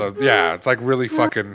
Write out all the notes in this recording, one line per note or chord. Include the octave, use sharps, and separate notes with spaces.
G#4
D#4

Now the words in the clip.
on the yeah, it's like really fucking